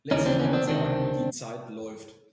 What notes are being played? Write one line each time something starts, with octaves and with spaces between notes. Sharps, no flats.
D#2 C#3 E3 C#4 D#4
C4 D4
B3 C#4
C4 D4
C#2 C3 D#3 C4 D4